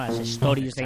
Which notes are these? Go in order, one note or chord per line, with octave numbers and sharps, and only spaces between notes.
A#2
C3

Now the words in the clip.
Las stories de.